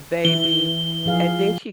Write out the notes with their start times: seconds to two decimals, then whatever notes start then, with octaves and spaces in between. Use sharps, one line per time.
0.25 E3 G7
1.06 F3 G#4 F5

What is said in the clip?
baby and then she